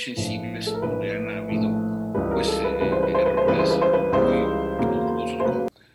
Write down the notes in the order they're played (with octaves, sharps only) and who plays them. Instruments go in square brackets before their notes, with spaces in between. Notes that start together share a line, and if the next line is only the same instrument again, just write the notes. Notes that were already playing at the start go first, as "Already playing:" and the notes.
Already playing: [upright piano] B4
A#1 A2 F3 A3
A4
A#4
A#1 A2 F3 A3 B4
A#1 A2 F3 A3
C#2 C#3 E3 G3 B4
A#4
A4
B4
C#2 C#3 E3 G3 B4
C5
B4
C5
B4
C5
C#2 C#3 E3 G3 B4
C5
B4
C5
B4
C#2 C#3 E3 G3 C5
E2 C#3 F#3 A#3
C5
C#3 F#3 A#3 B4